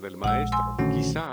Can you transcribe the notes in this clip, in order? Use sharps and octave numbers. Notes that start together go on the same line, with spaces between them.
A#1 D#3 G#3 F#5 E6
G#5 C6 E6
A#1 D3 D#3 A3 C#4 F#4